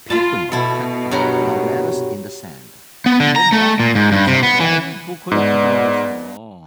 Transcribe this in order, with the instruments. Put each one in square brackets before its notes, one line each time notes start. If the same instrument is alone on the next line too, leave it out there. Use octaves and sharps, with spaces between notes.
[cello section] F4 [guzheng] A5 B5
[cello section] B2 [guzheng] E4 A4
[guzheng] G2 F#3 A#4
[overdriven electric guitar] B3
D3
A#5
A3
A#2
G#2
G2
C3
B3
E3
[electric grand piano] G#2 [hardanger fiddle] B3 D5